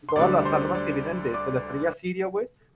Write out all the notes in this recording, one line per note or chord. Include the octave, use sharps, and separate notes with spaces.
C6
D2 D3 G3 D5 D6
C5 C6
D5 D6
D5 D6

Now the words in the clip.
Todas las almas que vienen de, de la estrella Sirio, güey,